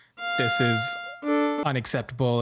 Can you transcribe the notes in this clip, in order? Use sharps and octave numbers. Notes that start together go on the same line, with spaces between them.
F5
D4 A4